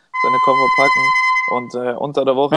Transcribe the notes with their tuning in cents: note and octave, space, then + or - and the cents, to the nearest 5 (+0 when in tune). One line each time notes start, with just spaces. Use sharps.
C6 -35